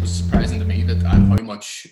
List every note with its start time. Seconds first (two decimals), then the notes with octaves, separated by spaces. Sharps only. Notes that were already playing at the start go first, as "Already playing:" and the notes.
Already playing: F2
0.34 F2
1.13 G2